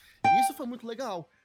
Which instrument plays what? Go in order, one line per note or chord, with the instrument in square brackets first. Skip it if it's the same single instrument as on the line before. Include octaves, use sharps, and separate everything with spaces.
[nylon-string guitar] G5